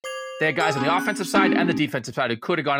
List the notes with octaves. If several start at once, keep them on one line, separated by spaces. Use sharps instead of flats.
C5 D6 G#6 F7
G#4 G#5 D#6 E6
B3 C#4
F#6
G#3 A3 C4 C#4 D#4 G4